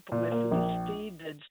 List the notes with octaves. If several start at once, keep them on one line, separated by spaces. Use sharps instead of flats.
A#2
A#3
A#1